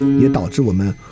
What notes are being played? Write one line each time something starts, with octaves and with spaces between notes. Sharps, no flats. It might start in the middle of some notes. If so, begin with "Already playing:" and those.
Already playing: C#3